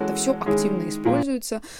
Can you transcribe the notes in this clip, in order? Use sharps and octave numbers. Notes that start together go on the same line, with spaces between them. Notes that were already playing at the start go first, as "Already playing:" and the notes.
Already playing: E3 G#3 C#4 F#4 A4
D#3 G#3 C#4 E4 G#4
A#2 F3 A#3